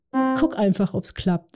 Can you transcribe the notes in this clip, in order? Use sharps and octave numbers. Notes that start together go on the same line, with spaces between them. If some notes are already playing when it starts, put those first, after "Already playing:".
C4